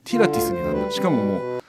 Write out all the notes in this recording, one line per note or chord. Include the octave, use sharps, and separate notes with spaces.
D3 F4
D2 F4
D2 C5
G3 B4
G3
B2
B2